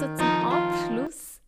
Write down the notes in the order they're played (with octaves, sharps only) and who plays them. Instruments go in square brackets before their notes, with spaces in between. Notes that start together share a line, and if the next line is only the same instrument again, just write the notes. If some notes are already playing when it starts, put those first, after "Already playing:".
Already playing: [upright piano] D#3
[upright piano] F3 [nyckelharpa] D#4
[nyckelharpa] F4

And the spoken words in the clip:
so zum Abschluss